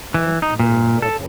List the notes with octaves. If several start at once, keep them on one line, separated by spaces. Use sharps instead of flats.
E3
D#4
A#2
A4